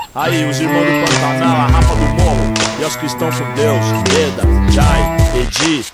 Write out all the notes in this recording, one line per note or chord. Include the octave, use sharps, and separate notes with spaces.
C3
D3
C3
B2
A2
B2
B2
A2
F#2
G2
E3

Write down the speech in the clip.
Aí os irmãos do Pantanal, a Rapa do Morro, e aos que estão com Deus, Beda, Jai, Edi,